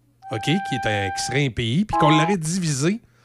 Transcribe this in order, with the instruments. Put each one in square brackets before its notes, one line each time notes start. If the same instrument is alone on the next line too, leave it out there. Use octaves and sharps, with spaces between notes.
[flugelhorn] G5
[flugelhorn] E4 [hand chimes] G#5 [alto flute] C6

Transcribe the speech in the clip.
OK, qui, est un- serait un pays, puis qu'on l'aurait divisé